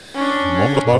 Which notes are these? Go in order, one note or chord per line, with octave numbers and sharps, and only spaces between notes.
C#4 D4